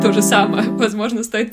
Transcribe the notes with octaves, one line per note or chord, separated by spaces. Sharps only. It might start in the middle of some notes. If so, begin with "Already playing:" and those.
Already playing: E3 G3 C#4 E4